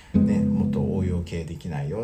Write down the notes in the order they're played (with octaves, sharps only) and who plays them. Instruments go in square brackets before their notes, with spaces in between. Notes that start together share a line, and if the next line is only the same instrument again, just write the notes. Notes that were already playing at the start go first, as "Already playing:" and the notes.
[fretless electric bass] F#1 F2 G#3 B3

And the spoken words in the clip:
ね、もっと応用系できないよ。